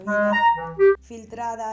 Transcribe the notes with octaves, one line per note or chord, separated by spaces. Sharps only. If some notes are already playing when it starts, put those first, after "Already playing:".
G#3
A#5
E3
G4